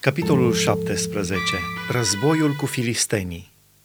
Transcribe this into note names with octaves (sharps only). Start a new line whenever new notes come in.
E2 G#2 F3 A4
D6 B6
B4